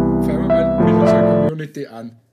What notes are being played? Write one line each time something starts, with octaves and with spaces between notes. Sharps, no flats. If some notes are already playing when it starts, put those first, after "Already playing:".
Already playing: C2 C3 E3 B3
E5
A2 F3 A3
D5
E5
D5